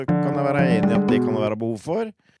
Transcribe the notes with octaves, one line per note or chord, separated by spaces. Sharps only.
D3 F3
D3
D3 F3
F#3
G3 G#3
G3
B2 B3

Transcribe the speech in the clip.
kan jeg være enig i at det kan det være behov for.